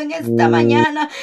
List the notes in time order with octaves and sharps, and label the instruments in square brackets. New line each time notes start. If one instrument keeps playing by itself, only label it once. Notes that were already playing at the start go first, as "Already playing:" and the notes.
[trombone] A#2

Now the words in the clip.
en esta mañana.